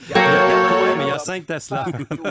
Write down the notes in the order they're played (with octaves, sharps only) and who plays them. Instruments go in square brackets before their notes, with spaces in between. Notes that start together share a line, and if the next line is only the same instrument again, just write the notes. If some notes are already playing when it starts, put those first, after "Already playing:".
[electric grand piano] F#3 [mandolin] A#3 G5 A#5 [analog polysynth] F#4 A4 [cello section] C#5